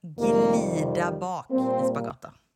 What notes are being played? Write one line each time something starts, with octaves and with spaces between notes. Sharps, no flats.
F2 C3 D#3 G3 A#3
A#2 G3 A#3 C4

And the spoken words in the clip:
Glida bak i spagata.